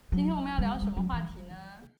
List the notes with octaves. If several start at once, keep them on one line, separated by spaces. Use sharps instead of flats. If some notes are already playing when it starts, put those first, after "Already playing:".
F#3
G3
G3
F#3
E3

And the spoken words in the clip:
今天我们要聊什么话题呢？